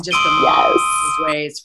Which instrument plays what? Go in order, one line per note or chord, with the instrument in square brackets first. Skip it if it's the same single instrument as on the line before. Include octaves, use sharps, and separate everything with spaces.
[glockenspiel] C6 D#6 E6 D7 D#7 G7